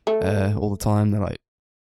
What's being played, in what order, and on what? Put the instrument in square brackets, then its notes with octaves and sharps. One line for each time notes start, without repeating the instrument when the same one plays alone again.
[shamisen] A3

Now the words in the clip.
uh, all the time. They're like